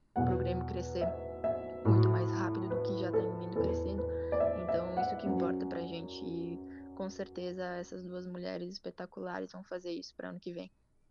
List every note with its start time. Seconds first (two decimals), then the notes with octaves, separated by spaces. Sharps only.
0.16 E2 B2 F#3 F#5
1.01 E5
1.44 E5
1.85 A2 F#3
2.70 B4
3.13 A4
3.56 E2 E3 A4
3.98 B4
4.32 D5
4.40 E5
4.68 E5
4.97 F#5
5.26 F#2 F#3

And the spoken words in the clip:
pro Grêmio crescer muito mais rápido do que já tem vindo crescendo. Então, isso que importa pra gente e com certeza essas duas mulheres espetaculares vão fazer isso para ano que vem.